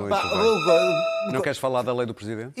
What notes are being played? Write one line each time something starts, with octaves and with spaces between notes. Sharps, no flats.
D#6 E6
E5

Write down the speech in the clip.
Muito Pá, bem. o- Não queres falar da lei do Presidente?